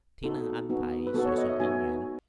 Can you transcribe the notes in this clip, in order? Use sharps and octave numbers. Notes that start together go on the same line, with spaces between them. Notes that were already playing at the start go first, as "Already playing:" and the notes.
B3 D#4 F#4 A4
B3 D#4 F#4
B4
B3 D#4 F#4 A4
C#5
D#5
E5
B3 D#4 F#4 G#5